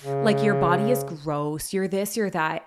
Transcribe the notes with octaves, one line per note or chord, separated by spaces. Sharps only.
C#3